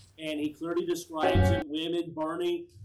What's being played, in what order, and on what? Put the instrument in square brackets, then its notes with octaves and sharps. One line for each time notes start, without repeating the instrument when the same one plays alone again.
[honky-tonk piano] C#4 F#4 G4
[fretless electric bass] D1 F#2 F#3